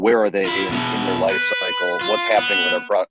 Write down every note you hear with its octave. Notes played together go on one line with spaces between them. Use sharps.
F4 B5
E2 B2
B4
F4
B3